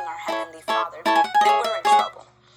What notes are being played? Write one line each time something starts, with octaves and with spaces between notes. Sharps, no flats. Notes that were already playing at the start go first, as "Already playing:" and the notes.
Already playing: G#5
E4 A4 C#5
E4 A4 C#5
E4 A4 C#5 A5
G#5
F#5
G#5
D#5
G#4 C#5 E5
E5
G#4 C#5 G#5
F#5
E5